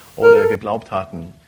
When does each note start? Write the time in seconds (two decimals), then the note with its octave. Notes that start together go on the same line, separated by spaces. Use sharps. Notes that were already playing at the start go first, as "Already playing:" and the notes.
0.23 A#4
0.35 A4